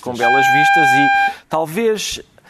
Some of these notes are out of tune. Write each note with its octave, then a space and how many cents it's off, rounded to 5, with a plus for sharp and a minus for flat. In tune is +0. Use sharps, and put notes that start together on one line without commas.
G5 +25